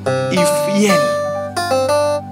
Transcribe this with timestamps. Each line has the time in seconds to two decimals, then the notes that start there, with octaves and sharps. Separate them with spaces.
0.06 C3
0.37 D4
0.89 D5
1.57 F4
1.71 C4
1.89 D4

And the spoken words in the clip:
y fiel.